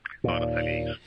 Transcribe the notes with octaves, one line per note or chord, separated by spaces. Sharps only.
D#2 A#2